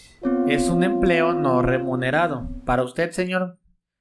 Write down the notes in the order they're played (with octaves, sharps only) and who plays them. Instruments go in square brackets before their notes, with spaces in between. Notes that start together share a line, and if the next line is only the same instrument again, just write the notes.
[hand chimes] B3 C4 C#5 [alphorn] F4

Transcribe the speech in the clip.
es un empleo no remunerado. Para usted, señor,